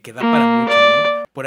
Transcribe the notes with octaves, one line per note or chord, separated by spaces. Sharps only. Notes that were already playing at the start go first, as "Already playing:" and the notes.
A#3
D5